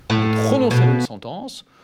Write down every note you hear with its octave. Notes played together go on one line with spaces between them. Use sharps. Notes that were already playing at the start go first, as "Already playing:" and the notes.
A2
B2